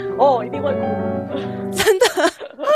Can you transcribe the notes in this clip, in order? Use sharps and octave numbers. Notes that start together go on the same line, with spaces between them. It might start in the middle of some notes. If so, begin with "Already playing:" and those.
Already playing: B2 G4
F#3 B3
B2
F#3 B3
G2 A4
F#3 A3 C#4 C#5
G2 G5
F#3 A3 C#4
B2
G3 B3
B2
G3 B3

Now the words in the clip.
哦，一定会哭，真的，